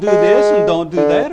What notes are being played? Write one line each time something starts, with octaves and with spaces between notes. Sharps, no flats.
G#3
D3